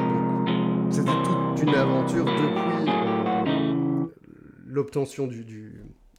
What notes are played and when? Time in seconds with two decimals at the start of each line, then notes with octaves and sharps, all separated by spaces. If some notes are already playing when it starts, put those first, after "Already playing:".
Already playing: C3 F3 G#3 A#4
0.47 C3 F3 G#3
1.07 C3 E3 G3 A#3 C5
1.67 C3 E3 G3 A#3 B4
2.27 A2 F#3 A#3 B4
2.56 G4
2.87 A2 F#3 A#3 G#4
3.07 G4
3.26 F#4
3.46 C#3 E3 A3 D#4